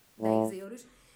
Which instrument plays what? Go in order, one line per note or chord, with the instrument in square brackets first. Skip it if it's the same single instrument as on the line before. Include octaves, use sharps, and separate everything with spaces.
[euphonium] A2